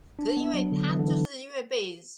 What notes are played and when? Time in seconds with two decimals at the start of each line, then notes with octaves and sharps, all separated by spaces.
0.19 D4
0.37 B3
0.54 F#3
0.72 D3
0.89 E3
0.99 D3
1.07 E3